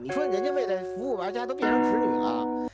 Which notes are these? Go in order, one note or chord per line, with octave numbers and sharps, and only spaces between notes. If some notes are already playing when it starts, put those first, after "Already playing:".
F#4 C#5 F#5
B3 D#4 B4